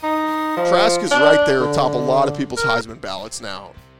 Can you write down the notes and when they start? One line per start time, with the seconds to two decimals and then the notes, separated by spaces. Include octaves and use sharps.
0.03 D#4
0.57 F3
1.11 D4
1.60 D3
2.57 A#4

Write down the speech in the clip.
Trask is right there atop a lot of people's Heisman ballots now.